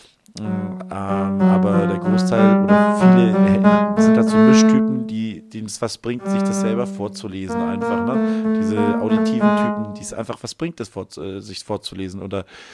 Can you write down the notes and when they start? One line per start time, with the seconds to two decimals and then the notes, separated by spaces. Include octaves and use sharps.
0.44 F#3
1.08 G3
1.40 F#3
1.72 F3
2.04 F#3
2.37 G3
2.69 G#3
3.00 F#3
3.33 G3
3.64 G#3
3.97 A3
4.29 A3
6.21 G3
7.49 A#3
7.81 A#3
8.13 A3
8.45 A3
8.77 A#3
9.10 A3
9.41 G#3